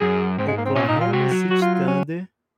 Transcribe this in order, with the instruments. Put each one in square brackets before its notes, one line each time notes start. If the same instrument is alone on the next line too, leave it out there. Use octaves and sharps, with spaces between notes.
[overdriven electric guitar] F#2 [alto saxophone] G#4
[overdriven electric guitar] G#2 [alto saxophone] C4
[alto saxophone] G#3
A#3
C4
[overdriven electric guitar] A#2 [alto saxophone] C#4
[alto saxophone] D#4
F4
[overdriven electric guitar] C3 [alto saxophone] F#4
[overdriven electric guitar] F#3
[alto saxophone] F#4
F4
F4
C#4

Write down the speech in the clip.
Oklahoma City Thunder.